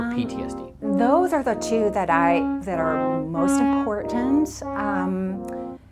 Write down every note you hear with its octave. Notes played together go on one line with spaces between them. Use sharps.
A#2 G3 A#3 C4
C#4
C3 F3 A#3 D#4
C#4
G#2 F3 G#3 C4
C#4
A#2 G3 A#3 D#4
C#4
A#2 F3 A#3 C4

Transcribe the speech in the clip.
Um, PTSD? those are the two that I that are most important. Um,